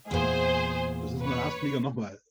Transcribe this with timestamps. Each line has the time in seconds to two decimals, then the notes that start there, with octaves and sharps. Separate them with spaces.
0.11 E2 A#2 G#4 C5
1.22 B4 C#5